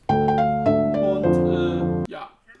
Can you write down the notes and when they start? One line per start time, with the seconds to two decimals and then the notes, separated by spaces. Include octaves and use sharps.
0.09 D2 D3 A3 G5
0.28 G5
0.38 F5
0.66 D2 D3 A3 E5
0.94 D5
1.23 F2 D3 F3 C5
1.80 F2 D3 F3